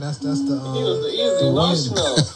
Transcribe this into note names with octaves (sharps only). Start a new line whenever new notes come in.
C#4
A4
C#5